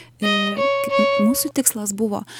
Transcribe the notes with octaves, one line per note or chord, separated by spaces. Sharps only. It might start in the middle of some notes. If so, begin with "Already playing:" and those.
D#5
C#5
C#5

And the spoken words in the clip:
e, mūsų tikslas buvo